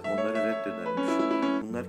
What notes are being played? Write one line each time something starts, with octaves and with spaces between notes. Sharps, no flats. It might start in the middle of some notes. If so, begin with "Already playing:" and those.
E5
C#5
E5
C#5
B4
C#4
E4
E4
E4
C#4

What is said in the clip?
onları reddedermiş. Bunlar